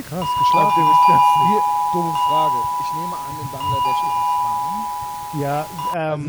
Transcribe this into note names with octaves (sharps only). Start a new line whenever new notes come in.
B5
B5
G#5
B5
B5
G#5
B5
B5
B5
G#5
B5
B5